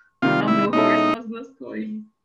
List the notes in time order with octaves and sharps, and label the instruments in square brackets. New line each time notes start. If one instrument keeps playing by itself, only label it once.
[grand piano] C3 D#3 G3 [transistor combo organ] F4
[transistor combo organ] E4
[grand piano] B2 G#3 C#4 E4 A4 [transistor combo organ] D#4